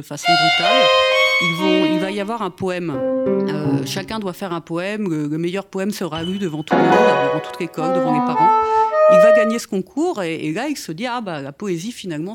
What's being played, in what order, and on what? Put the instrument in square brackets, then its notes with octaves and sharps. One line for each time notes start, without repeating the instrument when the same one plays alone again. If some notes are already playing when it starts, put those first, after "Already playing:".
[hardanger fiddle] F5 F#5
C5 D#5
C#6
D#4
[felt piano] C4
G3
C#3
[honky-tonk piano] F#7
F#3 G#3 B3 C#4 F4 F#4
F#4 G#4 B4 C#5 D#5
[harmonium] C4
B3
A4
D#5